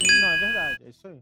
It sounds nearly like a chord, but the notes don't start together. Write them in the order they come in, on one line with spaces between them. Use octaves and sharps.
F#7 D#7 G#6